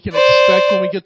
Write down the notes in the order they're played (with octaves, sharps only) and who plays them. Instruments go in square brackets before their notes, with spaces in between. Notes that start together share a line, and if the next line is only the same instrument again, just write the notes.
[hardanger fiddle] C5 D5